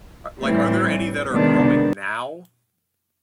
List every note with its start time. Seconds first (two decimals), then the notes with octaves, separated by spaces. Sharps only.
0.42 A2 E3 G3 C4
1.30 C3 D#3 G#3 B3 D4